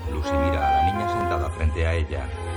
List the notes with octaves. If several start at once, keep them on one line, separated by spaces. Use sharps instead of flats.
C#4
G5
F4